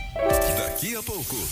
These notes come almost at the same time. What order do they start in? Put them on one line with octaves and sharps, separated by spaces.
E5 C#5 E4 G4 D5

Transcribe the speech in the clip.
Daqui a pouco,